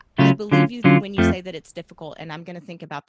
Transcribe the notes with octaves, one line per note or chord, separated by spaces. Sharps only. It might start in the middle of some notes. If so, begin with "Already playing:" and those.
C#3 F#3 A3 C#4 F4
D3 F#3 C#4 F4
D3 F#3 C#4 F4
F2 F3 A3